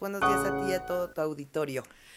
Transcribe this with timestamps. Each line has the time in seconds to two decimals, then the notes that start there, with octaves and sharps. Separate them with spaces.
0.22 A1 C#3 F#5 A5 C#6 D#6 F#6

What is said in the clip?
Buenos días a ti y a todo tu auditorio.